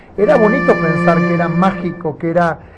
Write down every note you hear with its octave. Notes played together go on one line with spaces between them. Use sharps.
F3 D5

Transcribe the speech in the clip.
era bonito pensar que era mágico, que era